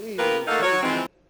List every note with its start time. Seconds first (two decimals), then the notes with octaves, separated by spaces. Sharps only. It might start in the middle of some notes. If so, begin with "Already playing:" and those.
0.18 A#3 B3 F4 G4 A#4 B4
0.47 A3 A#3 D#4 F#4 A4 F5
0.62 F#3 C#5
0.83 E3 F3 G#3 C4